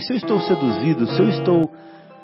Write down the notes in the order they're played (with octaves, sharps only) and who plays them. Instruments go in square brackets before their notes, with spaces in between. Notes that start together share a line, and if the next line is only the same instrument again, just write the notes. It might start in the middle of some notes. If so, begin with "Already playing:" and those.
[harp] E3
[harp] F3 [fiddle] G#4
[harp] E3
[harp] C#3 [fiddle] A#3